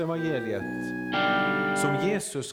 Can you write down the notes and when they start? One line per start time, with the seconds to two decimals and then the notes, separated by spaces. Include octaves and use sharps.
0.15 A#2 G4
0.60 B1 G#5
1.13 D3 G3 G4 F5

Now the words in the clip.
evangeliet som Jesus